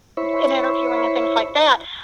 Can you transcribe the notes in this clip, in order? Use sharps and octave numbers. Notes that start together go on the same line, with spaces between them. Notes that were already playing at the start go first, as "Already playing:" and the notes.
E4 C5 C#5 E5 B5 C#6